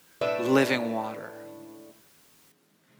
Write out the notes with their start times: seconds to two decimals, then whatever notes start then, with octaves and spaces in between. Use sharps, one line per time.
0.21 A2 D4 B4 E5